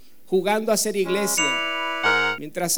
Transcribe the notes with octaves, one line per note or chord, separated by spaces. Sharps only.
G#3 C#4
E4 B4 D5 C#7 F7
G#2 A#4 F#5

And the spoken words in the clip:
jugando a ser iglesia, mientras